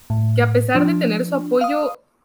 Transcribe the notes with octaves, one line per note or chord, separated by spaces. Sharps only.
A2
F3 D4
F5 D#6